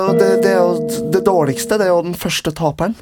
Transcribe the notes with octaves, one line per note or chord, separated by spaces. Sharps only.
E3 G#3 A#3 A#4 E5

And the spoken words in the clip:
jo, det, det er jo det dårligste. Det er jo den første taperen.